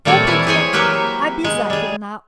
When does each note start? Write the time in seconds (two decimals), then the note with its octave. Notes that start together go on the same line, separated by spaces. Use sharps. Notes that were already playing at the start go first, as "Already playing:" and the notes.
0.05 A#2 G3 A3 C4 C#5 D5
0.27 E3 E4 G#5
0.47 G#4 C5 C#5 G#5
0.73 F#3 A#3 G4 B4 C5 E5
1.44 G#3
1.70 G3 G#4